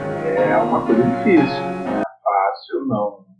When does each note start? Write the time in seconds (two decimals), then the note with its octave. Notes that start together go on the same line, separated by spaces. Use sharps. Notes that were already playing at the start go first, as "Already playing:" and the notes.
Already playing: G#2 D#3 F#3 C#4 F4
0.37 C3 D#3 A#3 F4 A#5
0.86 A#2 F#3 C#4 F4
1.36 C#3 F#3 C#4 F4 G#5
1.86 A#2 G#3 C4 D#4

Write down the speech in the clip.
É uma coisa difícil, não é fácil, não.